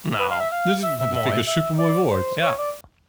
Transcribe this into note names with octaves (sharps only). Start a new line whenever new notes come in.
B4
F5
E5
F5
E5
E5
E5
E5
D5
C5
C#5
D5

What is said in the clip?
Nou, Dit is, dat vind ik een supermooi woord. Ja.